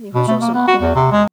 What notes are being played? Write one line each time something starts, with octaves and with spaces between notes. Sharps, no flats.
B2
A3
A#3
B3
F#4
E2
C3
G#3